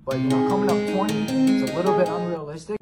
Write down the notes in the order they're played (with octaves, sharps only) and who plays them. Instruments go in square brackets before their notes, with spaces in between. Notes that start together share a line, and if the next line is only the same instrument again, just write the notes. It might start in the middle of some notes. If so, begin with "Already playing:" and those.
[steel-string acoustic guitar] C3
[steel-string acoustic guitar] D#3 [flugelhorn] G#4
[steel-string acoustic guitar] C4
G#3
D#4
D#3
C4
G#3
D#4
[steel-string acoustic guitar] D#3 [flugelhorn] G#4
[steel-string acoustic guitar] D#4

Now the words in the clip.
But you know, coming up twenty, it's a little bit unrealistic.